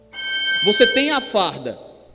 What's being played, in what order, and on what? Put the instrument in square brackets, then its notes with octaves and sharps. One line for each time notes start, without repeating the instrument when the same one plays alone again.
[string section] G6 C#7